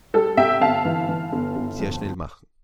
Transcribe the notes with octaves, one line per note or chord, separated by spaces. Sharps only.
G3 A4
C3 E5 G5
G1 F5 A5
E3
E3
G1
G1
F2